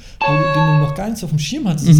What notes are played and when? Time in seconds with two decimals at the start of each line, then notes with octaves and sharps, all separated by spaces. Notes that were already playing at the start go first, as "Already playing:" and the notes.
0.22 C#5 A5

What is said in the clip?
wo du, den du noch gar nicht so auf dem Schirm hattest.